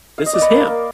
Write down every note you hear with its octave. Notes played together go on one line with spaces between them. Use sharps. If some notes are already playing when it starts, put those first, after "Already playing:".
F5
D#5
D5
B4
A#3 A#4
A#3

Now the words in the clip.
This is him.